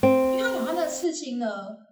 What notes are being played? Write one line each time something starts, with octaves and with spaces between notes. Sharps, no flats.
C4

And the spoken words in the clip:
因为他讲他那个刺青呢，